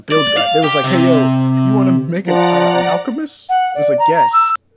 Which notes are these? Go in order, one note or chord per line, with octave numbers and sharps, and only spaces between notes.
D5
F5
G4
C3
F3 D5 F#5 A#5
F#5
D5
A#5
A#5
E6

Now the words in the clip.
build guide. They was like, "Hey, yo, you want to make an uh, an alchemist?" It's like, "Yes."